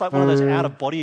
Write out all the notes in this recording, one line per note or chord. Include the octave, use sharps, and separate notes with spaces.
C#3